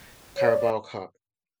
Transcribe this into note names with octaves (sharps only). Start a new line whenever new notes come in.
C#5
D5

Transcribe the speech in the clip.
carabao cup.